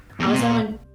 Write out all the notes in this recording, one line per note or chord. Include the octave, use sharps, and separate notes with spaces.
E2
A#2
C3
A#2